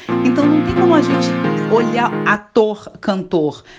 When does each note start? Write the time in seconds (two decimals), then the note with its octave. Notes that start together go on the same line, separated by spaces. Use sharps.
0.08 A#2 F3 C4 F4
0.42 A#2 F3 C4 F4
0.76 A#2 F3 C4 F4
1.10 A#2 F3 C4 F4
1.44 D#3 G#3 F4
1.78 D#3 G#3 F4
2.12 D#3 G#3 F4